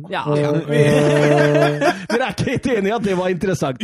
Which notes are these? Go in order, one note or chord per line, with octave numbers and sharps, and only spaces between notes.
D3
D3